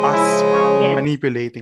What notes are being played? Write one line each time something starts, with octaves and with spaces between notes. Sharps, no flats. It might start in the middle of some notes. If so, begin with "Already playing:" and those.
Already playing: C#3 F3 G#3
E4
C#5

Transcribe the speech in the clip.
us parang Yes. manipulating